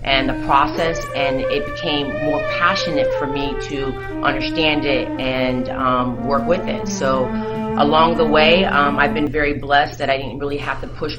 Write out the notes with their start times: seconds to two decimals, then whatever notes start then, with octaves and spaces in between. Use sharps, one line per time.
0.10 D#4
0.78 D5
1.11 C5
1.44 D5
2.12 D#5
2.45 D5
2.79 C5
3.13 A4
3.46 G4
3.80 G4
4.13 D#4
5.15 C4
6.15 A#3
6.49 A3
6.82 G3
7.16 A3
7.49 A3
7.83 A#3
8.17 A3
8.51 G3
8.84 A3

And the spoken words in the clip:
and the process, and it became more passionate for me to understand it and um, work with it. So along the way, um, I've been very blessed that I didn't really have to push